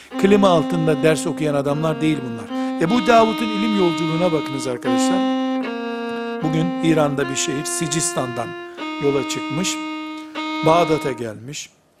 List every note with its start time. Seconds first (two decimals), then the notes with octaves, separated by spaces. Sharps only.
0.11 C4
1.68 A#3
2.47 C4
2.87 D#4
4.84 C4
5.63 A#3
6.41 C4
7.21 F4
8.78 D#4
10.35 D#4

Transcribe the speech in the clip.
Klima altında ders okuyan adamlar değil bunlar. Ebu Davud'un ilim yolculuğuna bakınız arkadaşlar. Bugün İran'da bir şehir Sicistan'dan yola çıkmış. Bağdat'a gelmiş.